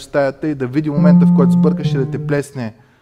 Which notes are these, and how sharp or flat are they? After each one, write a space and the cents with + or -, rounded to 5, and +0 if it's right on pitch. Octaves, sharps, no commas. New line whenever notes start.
F3 +10
D3 +40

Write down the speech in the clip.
в стаята и да види момента, в който сбъркаш и да те плесне